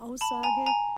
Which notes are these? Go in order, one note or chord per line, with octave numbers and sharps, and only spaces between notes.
A5 B5
G#5 A#5
G#5 A#5